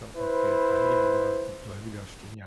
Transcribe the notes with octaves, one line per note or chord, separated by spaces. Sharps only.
E4 B4 C5